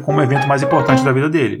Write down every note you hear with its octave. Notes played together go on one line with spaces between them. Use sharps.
G4
G#5
C#5
C5
A#4
C4 C5 C6